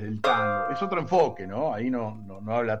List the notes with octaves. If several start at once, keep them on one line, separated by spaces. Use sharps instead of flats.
C5 F5 D6 D#6